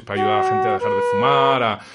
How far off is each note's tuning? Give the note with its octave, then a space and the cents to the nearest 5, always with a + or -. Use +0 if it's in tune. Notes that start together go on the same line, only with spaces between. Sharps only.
F#4 +30
B4 -30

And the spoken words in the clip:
para ayudar a la gente a dejar de fumar, a,